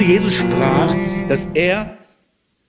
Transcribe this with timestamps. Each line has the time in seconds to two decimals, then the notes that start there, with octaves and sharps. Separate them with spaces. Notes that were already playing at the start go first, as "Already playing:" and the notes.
Already playing: B2 F#3
0.16 B2
0.39 A#2 F#3
0.50 B2
0.62 D#3
0.75 E3
0.86 F3 G3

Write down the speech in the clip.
Jesus sprach, dass er